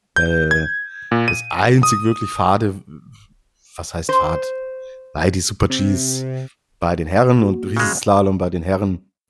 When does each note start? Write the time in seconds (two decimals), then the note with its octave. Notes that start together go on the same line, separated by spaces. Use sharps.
0.16 G6
0.51 G#6
1.12 A#2
1.28 D#7
1.83 D#6
4.09 C5
5.70 C3
7.39 A#3 F#4
7.77 C#3 G#3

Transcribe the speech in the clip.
äh, das einzig wirklich Fade, was heißt Fahrt? bei die Super Gs bei den Herren und Riesenslalom bei den Herren.